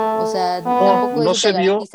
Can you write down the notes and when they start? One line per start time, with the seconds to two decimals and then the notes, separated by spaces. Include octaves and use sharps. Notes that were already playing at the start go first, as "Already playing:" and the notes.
Already playing: A3
0.66 B3